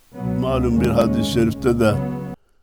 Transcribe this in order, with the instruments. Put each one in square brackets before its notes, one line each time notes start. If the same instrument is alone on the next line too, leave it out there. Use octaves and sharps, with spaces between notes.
[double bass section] C#2 B2 F#3 B3
C#2 B2
D#2 C#3 G#3 C#4
D#2 C#3
D#2 C#3
C#2 C#3
C#2 C#3 F#3 B3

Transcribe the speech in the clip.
malum bir hadis-i şerifte de